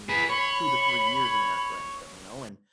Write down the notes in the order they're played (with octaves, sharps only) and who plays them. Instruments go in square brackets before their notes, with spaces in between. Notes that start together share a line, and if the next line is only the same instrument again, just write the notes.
[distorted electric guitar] G#4 B4 [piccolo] B6
[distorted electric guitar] C#5 [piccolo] B5